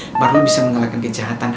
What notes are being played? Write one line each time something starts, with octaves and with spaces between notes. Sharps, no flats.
A5
A#5
D#5